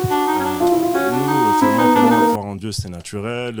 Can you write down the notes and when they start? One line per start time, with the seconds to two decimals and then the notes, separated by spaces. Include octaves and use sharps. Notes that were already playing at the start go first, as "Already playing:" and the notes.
Already playing: F#4
0.11 D4
0.27 D#4
0.39 C#4
0.44 D4
0.60 F4
0.72 E4
0.83 F4
0.94 C#4 F#4
1.11 D4
1.28 D#4
1.61 C4 E4
1.78 B3 D#4
1.95 B3 D4
2.03 A#3
2.06 D4
2.11 D#4
2.20 A#3